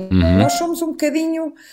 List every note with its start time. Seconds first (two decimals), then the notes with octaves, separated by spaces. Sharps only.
0.22 E5
0.40 F5